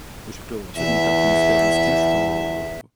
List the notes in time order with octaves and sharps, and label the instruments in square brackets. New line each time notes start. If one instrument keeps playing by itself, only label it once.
[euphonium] E2 [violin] E5